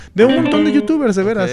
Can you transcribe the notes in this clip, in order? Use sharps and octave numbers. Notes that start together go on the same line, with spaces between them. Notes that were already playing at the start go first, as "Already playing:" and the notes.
A#2
C4
B2
D4
G#3